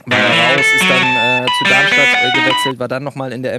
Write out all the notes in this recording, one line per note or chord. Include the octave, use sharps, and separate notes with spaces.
G#2
E3
A4
F#3
A5
B5
G3
B3
F#5
D#4
B5